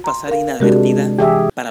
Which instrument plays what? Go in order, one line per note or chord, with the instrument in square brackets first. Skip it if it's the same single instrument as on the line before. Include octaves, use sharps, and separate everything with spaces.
[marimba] A#5 C6
A#4 F5
[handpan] C3 G#3 D4 [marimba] F#4 G4 A#4
[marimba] E3 [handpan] G4 G#4 E5